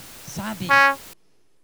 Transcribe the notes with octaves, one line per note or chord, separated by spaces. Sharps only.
C#4